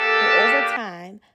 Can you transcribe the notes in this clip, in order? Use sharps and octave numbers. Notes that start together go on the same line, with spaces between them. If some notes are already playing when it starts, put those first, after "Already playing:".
Already playing: A#3 D4 G4 A4